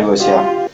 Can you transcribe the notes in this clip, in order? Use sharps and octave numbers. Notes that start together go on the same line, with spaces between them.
F4 G4